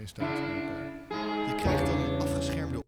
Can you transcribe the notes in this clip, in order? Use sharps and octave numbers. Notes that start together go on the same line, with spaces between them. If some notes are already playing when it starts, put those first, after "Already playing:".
C#3 D4 E4
G#2 G#3 G#4
E2 G2 C#3 D4 C#5